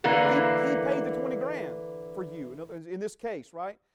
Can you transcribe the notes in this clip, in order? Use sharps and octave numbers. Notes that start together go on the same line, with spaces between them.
D3 E3 A#3 E4